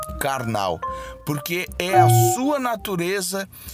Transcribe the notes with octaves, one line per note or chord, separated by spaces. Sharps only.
A#2 F#5